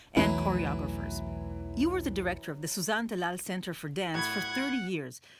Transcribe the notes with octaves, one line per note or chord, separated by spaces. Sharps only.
B1 E2 E3 F#3 A3 E4
A2 F#5 B5 G#6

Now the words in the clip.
and choreographers. You were the director of the Suzanne Dellal Center for Dance for 30 years,